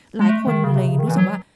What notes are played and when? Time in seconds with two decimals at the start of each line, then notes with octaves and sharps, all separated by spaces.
0.19 G#3
0.29 A3
0.47 D#3
0.64 C#3
0.75 C3
0.87 C#3
0.99 D#3
1.08 E3
1.17 F#3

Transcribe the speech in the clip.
หลายคนเลยรู้สึกว่า